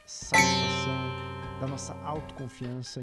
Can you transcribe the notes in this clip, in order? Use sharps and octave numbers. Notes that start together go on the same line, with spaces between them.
F#2 C3 C4 A5 B6 C#7